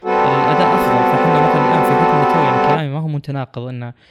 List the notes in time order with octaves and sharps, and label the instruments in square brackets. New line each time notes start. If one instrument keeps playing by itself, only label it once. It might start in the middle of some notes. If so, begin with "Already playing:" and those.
[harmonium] G3 B3 C4 F#4 A4